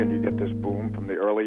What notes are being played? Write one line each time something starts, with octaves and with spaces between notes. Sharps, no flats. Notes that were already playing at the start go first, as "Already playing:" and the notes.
Already playing: G#2 A#3
G#2
G#2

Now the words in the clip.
and you get this boom from the early